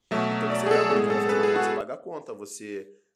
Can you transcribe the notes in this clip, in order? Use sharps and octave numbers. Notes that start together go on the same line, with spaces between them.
B2 F#3 A3 E5
D5
G#4
A4
A2 G#3 B3 G#4
A4
B4
G#4
F#4